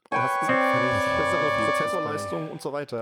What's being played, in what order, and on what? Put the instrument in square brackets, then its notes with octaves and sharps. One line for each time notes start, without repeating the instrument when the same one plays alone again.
[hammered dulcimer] B4 G5 G#5 [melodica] C#5 C#6
[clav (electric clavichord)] C4 [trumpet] D5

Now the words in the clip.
Und hast Zack, fertig. Bessere Prozessorleistung und so weiter.